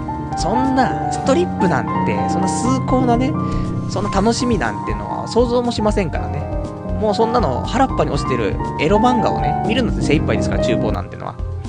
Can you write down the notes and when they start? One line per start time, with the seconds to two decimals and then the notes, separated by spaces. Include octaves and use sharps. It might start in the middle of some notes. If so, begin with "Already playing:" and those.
Already playing: D#2 C6
0.08 A5
0.19 D3
0.32 G5
0.54 D#2 A5
0.78 G5
0.90 D3
1.02 F#5
1.25 F#2 G5
1.60 D#3 A5
1.87 C6
1.95 F#2 A#5
2.17 G5
2.30 D#3
2.42 A#5
2.65 F#2 C6
2.88 C6
2.99 D#3
3.12 C6
3.34 F#2 D6
3.70 D#3
4.05 G2 C6
4.40 D#3 C6
4.74 G2 A#5
4.83 C6
4.93 A#5
5.04 A#5
5.09 D#3 A5
5.45 G2 A#5
5.80 D#3 A5
6.15 G2 F#5
6.41 D#5
6.50 D#3 D5
6.85 F#2 D#5
7.08 F#5
7.20 D#3 A5
7.31 G5
7.54 F#2 A5
7.90 D#3 C6
8.17 D6
8.25 D2 C6
8.59 D3 A#5
8.95 D2 A5
9.11 A5
9.18 G5
9.30 D3
9.42 F#5
9.64 C2
10.00 C3 D#3
10.35 C2 D#5
10.58 D#5
10.70 C3 D#3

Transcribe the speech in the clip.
そんな、ストリップなんて、そんな崇高なね、そんな楽しみなんてのは想像もしませんからね。もうそんなの腹っぱに落ちてるエロ漫画をね、見るのって精一杯ですから、厨房なんてのは。